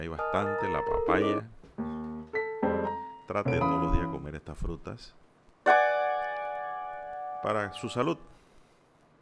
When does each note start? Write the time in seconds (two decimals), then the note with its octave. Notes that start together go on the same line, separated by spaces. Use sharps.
0.18 A#4 D#5 G#5 A5 D#6 F6
0.43 A#4 A6
0.59 A#5 E6
0.86 A4 A#4
1.08 C#4 D#4 E4 G#4 C5 C#5
1.21 D#5 D6 D7
1.78 D#2
2.33 A4 B6
2.63 F2 G3 G#3 C4
2.85 A#5
3.45 E1 C#4 A4 D7
3.61 F#2 E3 C#4 F5 B5 D#6
5.66 D5 F#5 G#5 D6